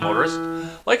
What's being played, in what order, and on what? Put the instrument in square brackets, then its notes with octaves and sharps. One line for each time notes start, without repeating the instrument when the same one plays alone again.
[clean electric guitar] E3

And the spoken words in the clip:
motorists like